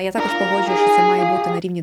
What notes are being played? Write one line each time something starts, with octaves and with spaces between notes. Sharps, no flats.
D4 A#4
F4
G4
F4
D#4 G#4
F4 G#4
G4